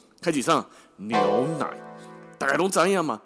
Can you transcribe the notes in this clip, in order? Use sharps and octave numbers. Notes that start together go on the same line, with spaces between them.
E3 A3 F#4 B4 C5 D5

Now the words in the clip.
开启上牛奶，大家都知样嘛？